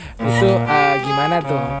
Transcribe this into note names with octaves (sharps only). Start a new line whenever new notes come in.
A#2
G4
G#4
C#3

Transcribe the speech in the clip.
itu eh, gimana tuh?